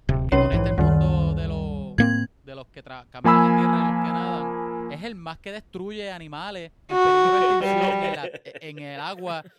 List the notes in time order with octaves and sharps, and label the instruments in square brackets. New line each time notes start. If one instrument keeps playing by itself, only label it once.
[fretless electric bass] D1 C3
[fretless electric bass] B1 C3 [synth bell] C#4 C#5
[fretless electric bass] A#1 G#2 E3
[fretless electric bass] C#2 F#2 [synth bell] D#3 G3
[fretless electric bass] A2 A#3 C4 [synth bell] G#6
[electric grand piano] F3 A#3 G#5 B5 E6
[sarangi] F#4
G3